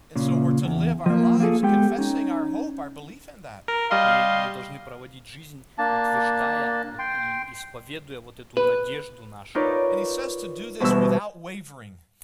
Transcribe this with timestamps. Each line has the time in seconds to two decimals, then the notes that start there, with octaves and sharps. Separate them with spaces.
0.16 A#2 C#3
0.65 E2
1.06 F3 A#3
1.40 A#3 F4 G#4 A4
1.63 G#3 B3 G4 A4 G5
1.98 C#4 D#4
3.68 A#4
3.91 G3 D#5 F5 C6
5.78 A#3 D4 A5
6.99 G5 C6
8.57 B4
9.55 D#4 F4 A#4 B4 C#5 D5
10.80 D2 B2 E3 G3 E6